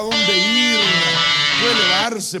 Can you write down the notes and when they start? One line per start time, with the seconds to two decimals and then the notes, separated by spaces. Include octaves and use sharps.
0.13 D4
0.81 E3
1.16 D3
1.50 C#3
1.72 D3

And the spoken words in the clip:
dónde ir, puede elevarse,